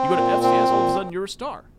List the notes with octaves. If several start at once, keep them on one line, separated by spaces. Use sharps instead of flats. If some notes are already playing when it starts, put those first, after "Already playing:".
Already playing: C4
A#2
C4
A#2